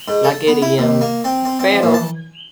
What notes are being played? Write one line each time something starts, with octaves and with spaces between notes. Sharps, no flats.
G#2
A4
B3
E4
D#2
A#3
C4
C4
C4
A#2
A5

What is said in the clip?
la querían, pero Wow.